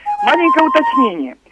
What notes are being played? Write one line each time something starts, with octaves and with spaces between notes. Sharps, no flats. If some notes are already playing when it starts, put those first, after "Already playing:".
G#5
G#5
A#5
C6
A#5
C6
A#5
C6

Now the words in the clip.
Маленькое уточнение.